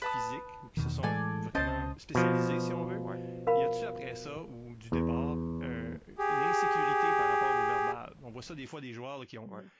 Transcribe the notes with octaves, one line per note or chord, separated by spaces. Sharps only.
B4 A5 D#6
E2 B2 D#3
A2 E3 G#3 A4 D5 G#5
C#2 C#4 C5 D#5 A5
B2 F3
A#4 F5 B5
E2
G4 G#4